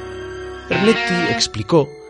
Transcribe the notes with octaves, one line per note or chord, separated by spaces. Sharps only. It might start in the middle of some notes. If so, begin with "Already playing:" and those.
C3
D#3
A#3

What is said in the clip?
Ernetti explicó